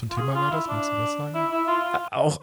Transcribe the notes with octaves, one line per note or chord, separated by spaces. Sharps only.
F4
G#4
F4
E4
D4
E4
E4
F4
F4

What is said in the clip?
für ein Thema war das? Magst du das sagen? Auch,